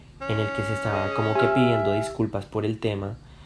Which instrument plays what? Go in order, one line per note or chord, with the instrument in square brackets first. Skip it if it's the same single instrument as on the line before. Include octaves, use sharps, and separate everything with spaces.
[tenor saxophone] C#4
[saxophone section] G#4 D#5
[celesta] G4 [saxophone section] E5 [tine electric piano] G#5 F6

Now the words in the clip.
en el que se estaba como que pidiendo disculpas por el tema.